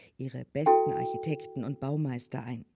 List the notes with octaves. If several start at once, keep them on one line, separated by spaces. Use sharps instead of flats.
E4 F#4 A4 G5